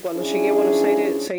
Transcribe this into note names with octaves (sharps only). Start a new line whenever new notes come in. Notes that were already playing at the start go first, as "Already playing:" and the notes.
F3 C#4 D4 E4 G#4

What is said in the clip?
cuando llegué a Buenos Aires se